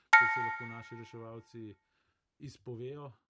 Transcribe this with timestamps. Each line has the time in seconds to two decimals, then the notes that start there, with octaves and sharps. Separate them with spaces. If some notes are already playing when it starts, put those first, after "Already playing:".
0.13 A5 F6 A#6 C#7